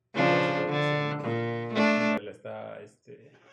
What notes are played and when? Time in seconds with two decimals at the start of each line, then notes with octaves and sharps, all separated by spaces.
0.14 C#3 F3 D4
0.68 D3
1.23 A#2
1.74 A3 D4